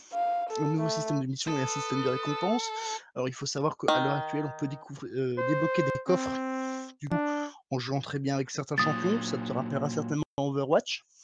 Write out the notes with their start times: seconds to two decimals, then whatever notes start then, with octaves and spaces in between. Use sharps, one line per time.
0.13 F5
0.50 A4
0.81 A3
1.48 A4 B4 D#6
3.88 D#3
5.38 C5
6.08 C4
7.11 D4
8.78 A#2 F#3 D#6 A6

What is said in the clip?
un nouveau système de mission et un système de récompense. Alors il faut savoir qu'à l'heure actuelle, on peut découvrir, euh, débloquer des coffres. Du coup, en jouant très bien avec certains champions, ça te rappellera certainement Overwatch.